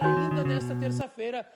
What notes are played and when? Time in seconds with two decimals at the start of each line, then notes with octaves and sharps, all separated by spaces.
0.01 D#3 F#4 C#5 G#5
0.17 E3
0.31 D#3
0.45 C#3
0.61 B2